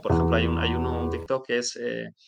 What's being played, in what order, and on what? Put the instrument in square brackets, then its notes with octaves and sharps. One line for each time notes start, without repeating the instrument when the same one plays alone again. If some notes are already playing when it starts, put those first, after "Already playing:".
[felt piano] E2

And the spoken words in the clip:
Por ejemplo, hay un, hay uno, un TikTok que es, eh,